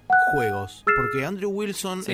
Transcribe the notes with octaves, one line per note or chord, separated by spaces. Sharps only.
F#5 F#6
G#4 E6 F6 A6 C7 E7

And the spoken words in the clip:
juegos. Porque Andrew Wilson, Sí.